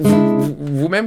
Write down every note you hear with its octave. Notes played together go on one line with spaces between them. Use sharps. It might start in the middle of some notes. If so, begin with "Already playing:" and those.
G#3 D4 E4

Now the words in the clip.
vous, vous- vous-même,